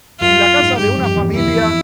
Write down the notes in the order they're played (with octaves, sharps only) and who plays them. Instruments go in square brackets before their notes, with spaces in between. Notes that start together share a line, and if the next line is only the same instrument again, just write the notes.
[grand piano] F#2 [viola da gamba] F4
[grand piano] G#2
[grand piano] G2 [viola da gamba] G4
[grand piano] F2
E2
[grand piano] F2 [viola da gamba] E4
[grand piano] E2